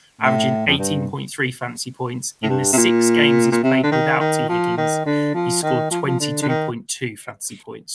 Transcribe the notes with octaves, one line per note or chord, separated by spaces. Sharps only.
A2
F2
G2
A2
G2
C3
A#2
A#2
C3
D3
D#3
D#3
F3
D#3
D3
F3
D#3
F3
F3
D3
D3
D#3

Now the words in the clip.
averaging 18.3 fantasy points. In the six games he's played without Tee Higgins, he scored 22.2 fantasy points.